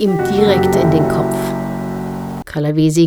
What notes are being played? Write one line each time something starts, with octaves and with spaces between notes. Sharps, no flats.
G4
F#1 F#4
A4
F#2 F#3 G4
F#4
F#1 E4
F#3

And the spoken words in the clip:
ihm direkt in den Kopf. Calavesi